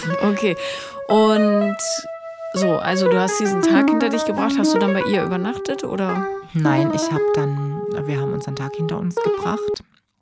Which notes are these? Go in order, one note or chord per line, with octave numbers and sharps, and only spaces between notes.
B4
C#5
E5
D#5
E5
C#5
D#5
C#5
B4
A#4
G#4
G4
E4
C#4
D#4
C#4
D#4
C#4
D#4
A#4
C#5
B4
G4
G#4
G4
D#4
E4
D#4
E4
G#4
A#4
G#4
G4
G#4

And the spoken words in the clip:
okay. Und so, also du hast diesen Tag hinter dich gebracht. Hast du dann bei ihr übernachtet oder? Nein, ich habe dann, wir haben unseren Tag hinter uns gebracht.